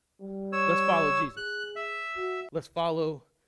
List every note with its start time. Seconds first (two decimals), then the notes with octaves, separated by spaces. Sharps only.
0.21 G3
0.53 C#5 E6
1.37 G#4 F#6
1.76 E5
2.16 F#4